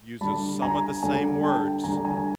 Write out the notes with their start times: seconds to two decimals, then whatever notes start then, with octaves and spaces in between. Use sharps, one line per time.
0.21 D3 G3 A5 B5
0.62 G#5 A#5
1.02 D3 G3 G#5 A#5
1.43 G5 A5
1.84 D3 G3 G#5 A#5
2.05 G#5 A#5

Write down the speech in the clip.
uses some of the same words